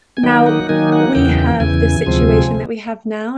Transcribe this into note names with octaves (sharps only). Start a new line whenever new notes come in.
G#5
D#3 F#3 A#3 D#4 G5
F#5
D#3 F#3 A#3 D#4 G#5
F#5
E2 C#3 E3 G5
E2 C#3 E3 G#5
D2 C3 F3 G#3 C4